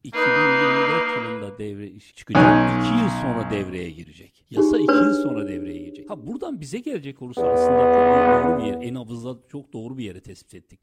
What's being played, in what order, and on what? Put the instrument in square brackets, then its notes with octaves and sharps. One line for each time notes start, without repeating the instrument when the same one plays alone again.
[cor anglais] A#3 [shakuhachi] D#4 [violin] B4 [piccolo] C7
[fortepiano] B1 C#4 D#4 G#5 F#6
[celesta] D#4 G4 G#4
[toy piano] D4 B4 C#5
[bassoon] E2 [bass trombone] B3